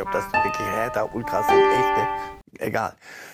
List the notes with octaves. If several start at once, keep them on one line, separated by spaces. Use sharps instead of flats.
G3
D#5 A5
D4
G4 G5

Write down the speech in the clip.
ob das wirklich Hertha Ultras sind, echte, egal,